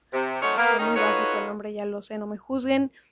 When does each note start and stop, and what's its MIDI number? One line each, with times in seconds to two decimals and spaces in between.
0.13 0.38 48
0.42 0.53 54
0.42 0.53 57
0.42 0.53 61
0.42 0.53 63
0.42 0.53 72
0.42 0.53 73
0.57 0.78 58
0.57 0.78 59
0.78 0.93 51
0.78 0.93 61
0.78 0.93 63
0.96 1.49 63
0.96 1.49 65
0.96 1.49 66
0.96 1.49 69
0.96 1.49 71
0.96 1.49 73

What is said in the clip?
Este, muy básico el nombre, ya lo sé, no me juzguen.